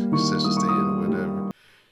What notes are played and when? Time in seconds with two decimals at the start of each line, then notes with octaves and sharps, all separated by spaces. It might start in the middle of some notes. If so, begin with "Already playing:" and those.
Already playing: G3 A#3
0.12 D#3 C#6
0.44 G3 D#6
0.57 C#6
0.69 D#6
0.76 G3
1.08 G3